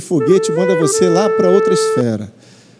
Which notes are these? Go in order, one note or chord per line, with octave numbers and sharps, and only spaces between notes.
A4
G4
A4
B4
G4
A4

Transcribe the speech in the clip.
foguete e manda você lá para outra esfera.